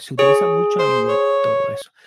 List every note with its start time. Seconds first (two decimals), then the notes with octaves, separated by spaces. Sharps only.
0.18 G#4 C#5
0.79 C5
1.09 C#5